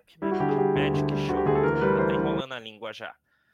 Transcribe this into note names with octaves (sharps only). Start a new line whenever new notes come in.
G3 E4
F#4
D3 G4
G#4
G3 G4
D2
D2
G3
D2 F#4
G4
D2 G#4
A4
E3 A#4
A#4
G3 B4
E3 C5
E3